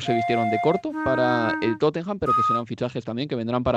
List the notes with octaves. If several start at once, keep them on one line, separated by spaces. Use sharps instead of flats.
F5
D#4
D#6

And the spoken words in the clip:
se vistieron de corto para el Tottenham, pero que serán fichajes también que vendrán para